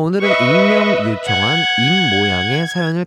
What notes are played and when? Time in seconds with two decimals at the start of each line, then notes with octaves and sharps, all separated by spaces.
0.20 B4 D#5 E5 C#6
1.25 F#5 G#6